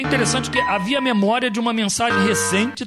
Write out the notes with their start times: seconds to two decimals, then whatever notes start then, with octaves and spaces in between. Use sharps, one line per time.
0.04 D#2 D3
0.53 B5 A#6
2.10 G2 A#4 D#6 G6